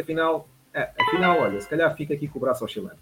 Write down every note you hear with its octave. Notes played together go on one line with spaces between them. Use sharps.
B5
A4
F#4
F5
C5